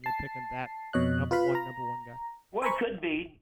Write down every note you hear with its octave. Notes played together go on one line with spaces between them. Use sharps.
A5 C7
F2 B2 C#5 D#5 F#6
F4 B4 F5 B5
A#5
C5 G#5 A#5 B5 C#6